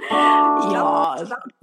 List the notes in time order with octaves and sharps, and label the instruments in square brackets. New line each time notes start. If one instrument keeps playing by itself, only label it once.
[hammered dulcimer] A3 D4 F#4